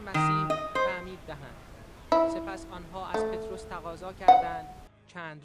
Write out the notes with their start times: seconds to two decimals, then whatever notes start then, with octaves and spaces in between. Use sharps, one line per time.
0.14 D#3
0.50 D#5
0.75 C5
2.12 E4
3.14 A3
4.28 F#5